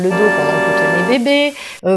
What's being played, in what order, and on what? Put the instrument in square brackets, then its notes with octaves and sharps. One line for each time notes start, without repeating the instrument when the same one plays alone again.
[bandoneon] F#2 G3 A#3 D5 A5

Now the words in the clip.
le dos pendant que vous tenez bébé. Euh,